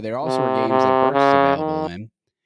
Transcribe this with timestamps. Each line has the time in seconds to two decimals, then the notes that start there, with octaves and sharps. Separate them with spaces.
0.25 C3
0.69 C3
1.13 C#3
1.57 D#3